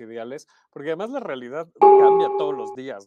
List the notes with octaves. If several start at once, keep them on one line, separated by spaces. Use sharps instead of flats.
G4 G#5